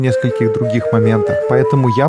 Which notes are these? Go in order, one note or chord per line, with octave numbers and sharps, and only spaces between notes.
C5
A4
D#5
A#4
G#4
D5
A4
B5
B5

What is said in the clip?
нескольких других моментах. Поэтому я